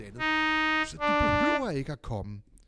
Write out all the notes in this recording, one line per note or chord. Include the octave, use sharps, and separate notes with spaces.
D#4
D4